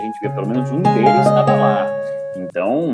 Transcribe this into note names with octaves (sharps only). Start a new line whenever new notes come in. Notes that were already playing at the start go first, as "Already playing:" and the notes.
Already playing: G#5
C#3
C#3
G#3 G#5
F5
C#3
D#5
G#3 C#5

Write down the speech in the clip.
gente vê, pelo menos um deles estava lá. Então,